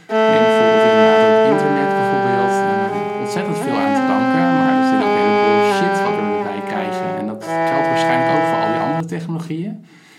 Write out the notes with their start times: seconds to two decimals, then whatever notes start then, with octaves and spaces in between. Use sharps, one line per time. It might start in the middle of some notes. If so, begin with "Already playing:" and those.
0.12 A3
1.52 G3
2.92 G#3
3.62 C#4
3.96 C4
5.01 G#3
5.71 G3
6.06 G#3
6.42 G3
6.76 F#3
7.46 E3